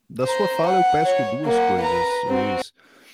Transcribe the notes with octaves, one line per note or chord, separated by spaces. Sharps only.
C5 A#5
F#5
C#5
A#3 F#5
B4 A#5
C4 F#4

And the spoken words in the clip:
Da sua fala, eu pesco duas coisas, Luiz.